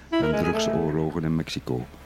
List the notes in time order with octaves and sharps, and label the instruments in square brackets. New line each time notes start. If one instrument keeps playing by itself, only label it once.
[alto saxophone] E4
A#4
G#3
G#4
A3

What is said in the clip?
en drugsoorlogen in Mexico,